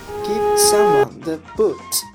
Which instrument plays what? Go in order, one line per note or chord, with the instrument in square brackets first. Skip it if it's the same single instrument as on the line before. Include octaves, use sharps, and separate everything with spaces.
[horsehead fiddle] G#4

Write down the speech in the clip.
give someone the boot